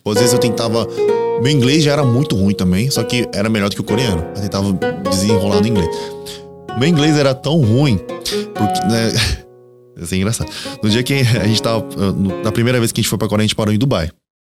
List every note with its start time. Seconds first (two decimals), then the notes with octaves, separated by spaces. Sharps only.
0.16 A#2 F3 A#3 B3 C#4 B4
0.97 G#4
1.08 A#3 A#4
2.02 C#4 C#5
2.95 B3 B4
3.89 F2 C#3 F3 A#3 B3 A#4
4.82 B3 B4
5.05 C#4 C#5
5.29 A#3 A#4
5.52 G#3 G#4
5.75 A#3 A#4
6.69 F#4
6.81 G#4
6.93 F#3 F#4
7.63 B2 A#3 C#4 D#4
7.85 D#4
8.09 F3 F4
8.32 G#3 G#4
8.55 F#3 F#4
10.42 D#4
10.65 C#4
10.89 D#4
11.13 C#4
11.35 C#3 F#3 C#4 D#4
12.29 F3 F4